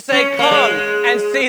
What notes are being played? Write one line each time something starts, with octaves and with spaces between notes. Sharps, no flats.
C#4
A#3
G#3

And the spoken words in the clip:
say, Come and see